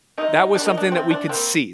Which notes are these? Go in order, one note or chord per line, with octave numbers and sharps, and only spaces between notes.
C3 D#4
G3 A#3 D4
D#4
D4
C3 C4
D4
G3 A#3 C4